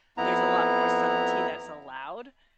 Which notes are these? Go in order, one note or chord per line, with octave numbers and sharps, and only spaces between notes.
F2 B3 E4 A#5